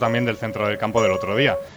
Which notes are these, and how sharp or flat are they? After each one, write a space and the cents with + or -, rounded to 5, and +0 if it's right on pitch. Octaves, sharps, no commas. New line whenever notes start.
C#5 +5
C#5 +0